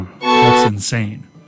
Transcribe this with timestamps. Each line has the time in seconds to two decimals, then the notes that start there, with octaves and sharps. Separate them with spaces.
0.24 B3 F#4 A4 A5 C#6